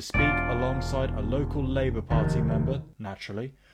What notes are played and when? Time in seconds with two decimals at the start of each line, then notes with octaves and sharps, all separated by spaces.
0.14 E1 G#3 F4 D5
2.11 F1 D#2 D#3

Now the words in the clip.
speak alongside a local Labour Party member, naturally.